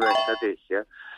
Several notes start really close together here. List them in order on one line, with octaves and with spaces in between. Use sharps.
G5 C#6 B5 E5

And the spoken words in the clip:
una estrategia,